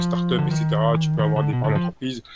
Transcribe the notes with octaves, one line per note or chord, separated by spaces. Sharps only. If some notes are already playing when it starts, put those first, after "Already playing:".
Already playing: F3
D3
D#3
D#3
D3
B2
D3
F3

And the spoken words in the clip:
start-up, etc., tu peux avoir des parts d'entreprise.